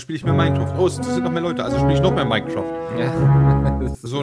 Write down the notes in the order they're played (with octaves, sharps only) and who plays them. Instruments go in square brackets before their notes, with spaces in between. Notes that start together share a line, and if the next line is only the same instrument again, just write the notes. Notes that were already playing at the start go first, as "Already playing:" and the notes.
[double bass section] F#2 C#3
B3
D2 C#3 C#4
B3
E3
C#2 C#3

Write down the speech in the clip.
spiele ich mehr Minecraft. Oh, es interessiert noch mehr Leute, also spiele ich noch mehr Minecraft. Ja, So